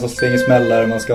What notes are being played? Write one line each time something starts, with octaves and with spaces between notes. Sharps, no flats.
C5 G6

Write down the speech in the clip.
som slänger smällar, man ska